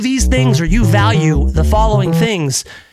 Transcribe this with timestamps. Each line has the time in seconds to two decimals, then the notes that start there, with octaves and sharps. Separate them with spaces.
0.20 B1
0.37 C3
0.67 D#1
0.82 A2
1.01 G#2
1.14 D#3
1.35 C2
1.56 D2
1.77 G#1
1.93 C3
2.06 E3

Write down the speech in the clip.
these things or you value the following things,